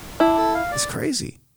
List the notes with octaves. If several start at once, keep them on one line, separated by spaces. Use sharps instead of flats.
D4 E4
A4
F5
D5